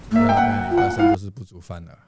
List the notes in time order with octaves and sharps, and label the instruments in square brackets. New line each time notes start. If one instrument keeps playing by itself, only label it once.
[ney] A3
[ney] A#3 [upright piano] E5
[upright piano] G5
F#5
[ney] F4
[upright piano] F#5
[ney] E4 [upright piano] F5